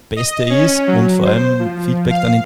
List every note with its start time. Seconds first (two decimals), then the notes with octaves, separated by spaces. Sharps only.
0.16 D#5
0.50 C#4
0.87 F#3
1.25 C5
1.59 F3
2.10 F5